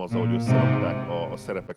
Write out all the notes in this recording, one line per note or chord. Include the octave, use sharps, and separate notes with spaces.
A#2
G#2 C3